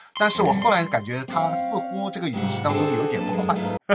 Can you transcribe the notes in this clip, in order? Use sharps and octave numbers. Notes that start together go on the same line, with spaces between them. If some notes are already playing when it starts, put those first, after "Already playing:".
C6
F2
G3
C6
C4 C#4 F5
G#2 C3 G3 F4 F#5
C4 D4 F#4 G#4 A4 C5
F#2 A#3 A4 B4 A5
F#2 G#3
G#2 A3 D#4 F4 B4 E5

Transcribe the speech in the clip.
但是我后来感觉他似乎这个语气当中有一点不快。